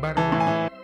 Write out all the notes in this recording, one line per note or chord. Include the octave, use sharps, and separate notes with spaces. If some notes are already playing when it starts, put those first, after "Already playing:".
E3 A5
A2
G#5
E3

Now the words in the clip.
barba.